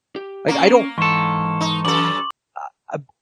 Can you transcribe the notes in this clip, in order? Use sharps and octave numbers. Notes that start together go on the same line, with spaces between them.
G4
A#3 C#4 A#5
G#2 E3 A4 C6 C#6
D#4
F#2 A4 D6 F#7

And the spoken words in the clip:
Like I don't. Uh, uh